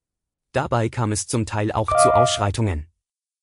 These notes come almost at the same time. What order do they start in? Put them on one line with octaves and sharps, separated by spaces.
D6 D#5 F5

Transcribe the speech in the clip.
Dabei kam es zum Teil auch zu Ausschreitungen.